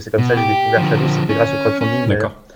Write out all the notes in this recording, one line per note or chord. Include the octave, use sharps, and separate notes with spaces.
B2
G4
D3 F3
C#4
C#4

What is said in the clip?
C'est comme ça que j'ai découvert Shadows. C'était grâce au crowdfunding